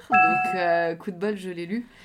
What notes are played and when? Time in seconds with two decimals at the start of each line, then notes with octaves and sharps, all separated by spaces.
0.12 F#5 E6 G#6 E7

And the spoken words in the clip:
Donc, euh, coup de bol, je l'ai lu.